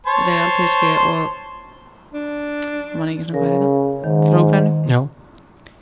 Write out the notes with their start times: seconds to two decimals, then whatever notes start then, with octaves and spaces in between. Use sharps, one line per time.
0.07 C5 C#5 A5
2.14 D4
3.34 C#3 A#4
4.04 G#2 D#3